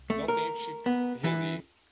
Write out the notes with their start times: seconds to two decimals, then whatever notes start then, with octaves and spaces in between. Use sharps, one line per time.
0.10 A3
0.28 A#4
0.86 B3
1.24 E3